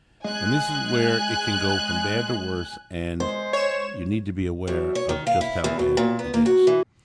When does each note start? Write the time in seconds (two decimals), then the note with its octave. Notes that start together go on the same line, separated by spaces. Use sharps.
0.24 G#3 G#5 F#6
3.20 G#3 C5
3.53 C#5 E7
4.67 F#2
4.95 C#5
5.09 D#3
5.27 F5
5.41 E4
5.64 E2
5.79 B2
5.97 A#2
6.19 B3
6.34 A#3
6.46 F#4
6.67 E3